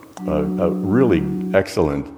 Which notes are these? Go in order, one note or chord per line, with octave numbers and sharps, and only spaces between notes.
F#3 D4 F#4
F#3 D4 F#4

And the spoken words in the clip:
a, a really excellent